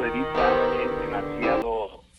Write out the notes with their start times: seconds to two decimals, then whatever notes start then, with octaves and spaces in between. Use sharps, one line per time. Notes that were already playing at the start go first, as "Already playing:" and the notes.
Already playing: D#3 F4
0.35 B3 E4 G4 C5
0.88 D3
1.42 C4 E4 G4 C5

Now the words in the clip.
de vista es demasiado